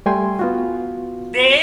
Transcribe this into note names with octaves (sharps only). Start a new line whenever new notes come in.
G3 A3 G5 G#5 C6
B3 F4 F#4